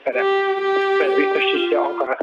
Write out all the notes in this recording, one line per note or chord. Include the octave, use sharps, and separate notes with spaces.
G4
G4
G4
F4